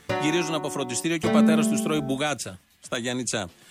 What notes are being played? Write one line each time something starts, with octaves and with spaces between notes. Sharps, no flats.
F#3 D4
G3 A3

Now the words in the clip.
γυρίζουν από φροντιστήριο και ο πατέρας τους τρώει μπουγάτσα στα Γιάννητσά.